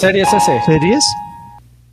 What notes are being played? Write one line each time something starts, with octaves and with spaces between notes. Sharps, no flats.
G#5 A#5